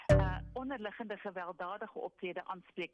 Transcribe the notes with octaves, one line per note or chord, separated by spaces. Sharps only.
A1 G2 C3 D5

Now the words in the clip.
uh onderliggende gewelddadige optrede aanspreek.